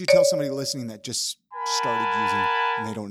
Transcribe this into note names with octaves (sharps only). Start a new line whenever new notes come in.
C#5 D5
A#4 F#5 G#5 A5 B5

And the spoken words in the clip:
you tell somebody listening that just started using and they don't